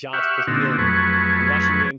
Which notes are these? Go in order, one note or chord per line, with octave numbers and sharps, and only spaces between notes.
G4 E5 F#5 C#6 F6
A#2 D3 C4 D#4 F#4 E6
F2 F#3 A3 G#4 B4 C#6